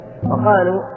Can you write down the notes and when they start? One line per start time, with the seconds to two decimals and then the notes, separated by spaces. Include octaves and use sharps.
0.22 A2 F3 G#3 B3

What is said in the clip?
وقالوا